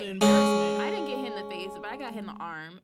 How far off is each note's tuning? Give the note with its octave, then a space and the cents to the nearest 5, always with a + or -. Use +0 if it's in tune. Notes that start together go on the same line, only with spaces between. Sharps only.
G#3 +0 C#4 +10